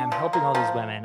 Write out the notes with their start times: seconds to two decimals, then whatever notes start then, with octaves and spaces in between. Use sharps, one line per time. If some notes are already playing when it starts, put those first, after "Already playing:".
Already playing: D4
0.12 F3
0.33 A#3
0.55 F3